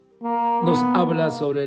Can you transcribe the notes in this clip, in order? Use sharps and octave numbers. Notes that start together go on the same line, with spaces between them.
A#3
B3
A#3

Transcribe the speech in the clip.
nos habla sobre